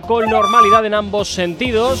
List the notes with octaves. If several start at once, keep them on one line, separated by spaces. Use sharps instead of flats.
E5
A5
F#5
D6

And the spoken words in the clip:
con normalidad en ambos sentidos,